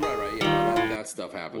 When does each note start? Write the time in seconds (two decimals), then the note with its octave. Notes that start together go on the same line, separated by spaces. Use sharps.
0.03 G#4
0.41 D#3 G3 F4
0.76 A2